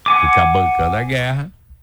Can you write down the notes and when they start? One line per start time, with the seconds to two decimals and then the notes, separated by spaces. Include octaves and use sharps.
0.06 F#5 G#5 D6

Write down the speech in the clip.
ficar bancando a guerra.